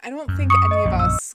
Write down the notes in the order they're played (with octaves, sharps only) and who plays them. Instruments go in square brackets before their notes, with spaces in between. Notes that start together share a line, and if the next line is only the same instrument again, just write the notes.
[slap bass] F#2
[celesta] C#6 D#6 C#7
D#5
[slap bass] A#1 F#2
[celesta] E6